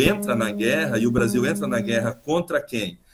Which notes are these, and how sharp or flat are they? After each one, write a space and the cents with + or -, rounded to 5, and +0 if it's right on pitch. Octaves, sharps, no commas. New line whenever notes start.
G#3 -25
G#3 -45